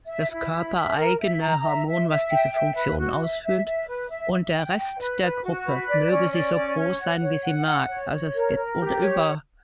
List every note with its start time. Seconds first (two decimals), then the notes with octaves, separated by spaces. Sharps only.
0.06 E5
0.30 E4
0.52 E4
0.74 E5
0.96 A#4
1.19 E5
1.41 A#5
1.63 E5
1.86 E5
2.08 E5
2.30 G5
2.52 E5
2.74 B4
2.98 F#4
3.20 E5
3.42 E5
3.64 E5
3.87 B4
4.09 E5
4.31 E5
4.54 G5
4.76 G5
4.98 B4
5.21 B4
5.43 F#4
5.65 B4
5.87 D5
6.10 C#4
6.32 D5
6.55 C#4
6.77 C#5
6.99 F#5
7.21 C#5
7.43 F#5
7.66 F#5
7.88 C#5
8.11 C#5
8.33 A#4
8.56 A#4
8.78 G4
9.00 C#5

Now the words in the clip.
das körpereigene Hormon, was diese Funktion ausführt. Und der Rest der Gruppe, möge sie so groß sein, wie sie mag, also es gibt oder über